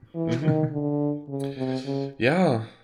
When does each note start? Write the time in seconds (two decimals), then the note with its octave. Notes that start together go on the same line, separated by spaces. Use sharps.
0.15 E3
0.43 D#3
0.71 D3
1.28 C#3
1.57 C3
1.85 C#3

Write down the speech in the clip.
Mhm. Ja,